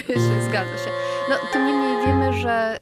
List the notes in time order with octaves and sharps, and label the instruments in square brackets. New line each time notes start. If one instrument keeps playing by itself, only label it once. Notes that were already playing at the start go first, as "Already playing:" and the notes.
[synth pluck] A#2 [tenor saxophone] F3 [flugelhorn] G3
[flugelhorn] C#5
[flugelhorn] G#4 [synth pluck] G5 A6
[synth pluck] F#2 G#5